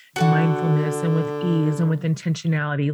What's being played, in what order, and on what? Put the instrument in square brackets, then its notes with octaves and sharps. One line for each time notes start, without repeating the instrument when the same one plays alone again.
[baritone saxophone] D3 [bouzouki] F#4 A4 F#5